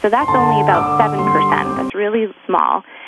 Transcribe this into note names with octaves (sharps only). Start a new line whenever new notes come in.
C6
D3 A5
E6
D3 D6
G3 C6
D6
C4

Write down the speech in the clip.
So that's only about 7%. That's really small.